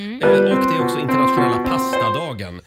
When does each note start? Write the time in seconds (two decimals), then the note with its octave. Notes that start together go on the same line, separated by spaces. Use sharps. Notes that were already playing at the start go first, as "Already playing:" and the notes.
0.23 G3 B4
0.51 C4
0.79 B2
1.09 C4
1.37 B2
1.65 C4
1.93 C5